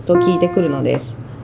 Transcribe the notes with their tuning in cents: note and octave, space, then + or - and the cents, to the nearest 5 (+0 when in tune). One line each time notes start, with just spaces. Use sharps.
F4 +15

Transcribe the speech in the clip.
と聞いてくるのです。